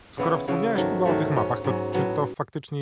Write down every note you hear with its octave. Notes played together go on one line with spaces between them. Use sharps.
C#3 E3 B3 E4
C#3 E3 B3 E4
G#2 D#3 F#3 A3
G#2 D#3 F#3 A3
G#2 F#3 C#4
G#2 F#3 C#4
A2 F#3 B3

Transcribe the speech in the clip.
Skoro wspomniałeś, Kuba, o tych mapach, to czy to faktycznie